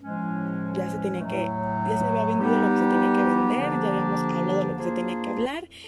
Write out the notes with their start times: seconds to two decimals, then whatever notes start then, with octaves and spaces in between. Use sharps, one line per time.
0.02 A2 F3 G#3 C#4
1.20 A2 F#3 A3
2.39 G3 B3 D#4 G4
3.57 D3 F3 A#3 D4 G4
4.76 A#3 D4 F4 G#4 C5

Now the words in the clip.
Ya se tenía que ya se había vendido lo que se tenía que vender, ya habíamos hablado lo que se tenía que hablar